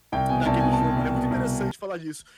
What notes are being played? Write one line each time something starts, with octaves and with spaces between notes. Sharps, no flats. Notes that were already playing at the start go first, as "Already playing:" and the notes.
C2 G5
B2 G#5
C2 A5
B2 G#5
A5
B2
C2
B2
C2